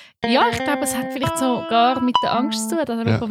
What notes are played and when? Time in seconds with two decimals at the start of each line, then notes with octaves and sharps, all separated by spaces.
0.24 A#3
0.41 A#3
0.60 C4
1.24 E4
2.15 B5
2.34 A3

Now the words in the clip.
ja, ich glaube, es hat vielleicht sogar mit der Angst zu tun, dass er Ja.